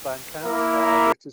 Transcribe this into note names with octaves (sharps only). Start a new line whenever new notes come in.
A#3 E4 A#4